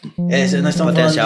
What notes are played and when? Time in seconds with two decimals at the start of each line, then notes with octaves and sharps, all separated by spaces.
0.18 F3
0.37 F#3
0.56 F3
0.75 F3
0.94 E3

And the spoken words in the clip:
É, nós estamos Potencial.